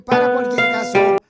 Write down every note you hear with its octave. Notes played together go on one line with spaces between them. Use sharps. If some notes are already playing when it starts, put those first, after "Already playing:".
B3
F5
G3